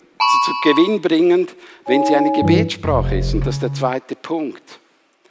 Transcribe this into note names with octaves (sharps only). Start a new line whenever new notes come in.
A5 B5 C#6
D#4 C#5 G#5
G2 E3
F1
C#3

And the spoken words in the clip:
zu gewinnbringend, wenn sie eine Gebetssprache ist? Und das ist der zweite Punkt.